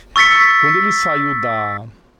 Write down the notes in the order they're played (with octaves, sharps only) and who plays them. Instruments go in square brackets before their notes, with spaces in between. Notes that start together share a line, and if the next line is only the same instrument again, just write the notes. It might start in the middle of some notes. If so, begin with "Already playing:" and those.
[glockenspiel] C#6 E6 A6 B6 C#7